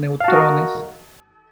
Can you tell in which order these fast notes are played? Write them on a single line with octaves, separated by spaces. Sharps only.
F5 A5 F#4 D#5 A#4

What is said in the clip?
neutrones.